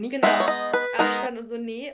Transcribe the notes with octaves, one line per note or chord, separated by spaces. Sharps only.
G#3 B3 D#4 E5
C#5
D#5
B4
G#3 B3 D#4 A#4